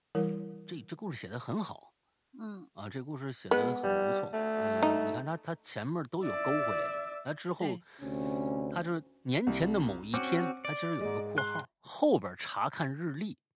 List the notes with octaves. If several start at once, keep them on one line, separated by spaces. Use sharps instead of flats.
E3 G3 E4 A#4 C#5
G#3 B3
G3
A3
D#4
D5 E5
D2 C3 C#4
C2
C4 C#4 F#4 D6
D5
G#2 G#3
C6 F#6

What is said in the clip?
这这故事写的很好，嗯啊，这故事写的很不错。嗯，你看他他前面都有勾回来的，他之后。他就是年前的某一天，他其实有一个括号，后边查看日历